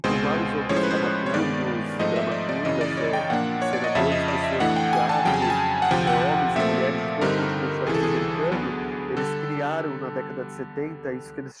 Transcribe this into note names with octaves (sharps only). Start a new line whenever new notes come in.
C#2 B2 G#3 C4 C5
A2 F3 G#3 C#4 C#5
C5
B4
C5
C#5
G2 D#3 G#3 B3 D5
G#2 F3 A3 C4 D#4 D#5
E5
D5
D5
F#2 C#3 E3 D#5
D5
C#5
G5
A#2 F3 A#3 D4 F#5
C#5
D5
D#5
F2 C#3 F3 E5
D#5
D5
E5
A2 E3 A3 D4 F#5
G5
G#5
A5
F2 C#3 F#3 G5
G#5
A5
G#5
F#5
D2 C3 F3 G5
F#5
A#2 F3 A3 C4 E5
G2 D3 G3 C4 D#4 A#4
C#2 C3 E3 G#4
A4
G#4
D2 D3 F#3 B3 D4
D3 G3 A4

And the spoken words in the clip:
com vários outros dramaturgos, dramaturgas, é, encenadores, pessoas de teatro, é, homens e mulheres de todo o continente latino-americano, eles criaram na década de 70 isso que eles